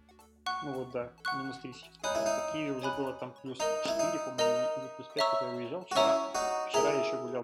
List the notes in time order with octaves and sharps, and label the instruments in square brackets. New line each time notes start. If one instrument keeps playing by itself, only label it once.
[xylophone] F#5 C#6 F#6
F#5 C#6 F#6
[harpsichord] D#4 [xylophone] C#5 G#5 B5 F#6
[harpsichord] E4
D#4
[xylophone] C#5 G#5 B5 F#6
[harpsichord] D#4 [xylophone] A#4 D#5 A#5
[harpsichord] E4
D#4
[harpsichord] D#4 [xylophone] A#4 D#5 A#5
[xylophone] C#5 E5 A#5 C#6 E6
[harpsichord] F#4
[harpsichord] C#4 E4 [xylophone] C#5 E5 A#5 C#6 E6
[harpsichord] D#4 F#4
[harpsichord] E4 G#4 [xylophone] A#4 E5 A#5